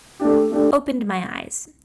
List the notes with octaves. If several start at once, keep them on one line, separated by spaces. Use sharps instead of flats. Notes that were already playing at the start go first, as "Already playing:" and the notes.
A3 D4 G4
A3 D4 G4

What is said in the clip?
opened my eyes.